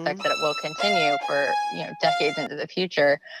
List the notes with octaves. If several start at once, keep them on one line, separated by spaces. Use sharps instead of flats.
E6
F5
G#5
F5